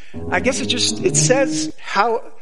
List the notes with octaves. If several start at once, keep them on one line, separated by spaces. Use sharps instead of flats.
E2
F2
G2
G#2
A2
C#3
D3
D#3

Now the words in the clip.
I guess it just, it says how,